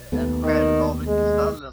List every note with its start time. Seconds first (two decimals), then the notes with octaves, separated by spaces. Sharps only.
0.12 D#2 A3 B3
0.44 D#3
1.07 G#3